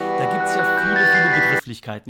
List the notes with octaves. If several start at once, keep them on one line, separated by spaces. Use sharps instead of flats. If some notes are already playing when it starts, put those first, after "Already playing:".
Already playing: E3 G3 B3 F#4
F#6
F#6
G6
A6
C7
B6